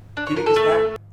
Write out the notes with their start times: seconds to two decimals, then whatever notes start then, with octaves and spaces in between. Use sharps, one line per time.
0.17 D4
0.27 C#5
0.36 A#4
0.46 A4
0.56 A3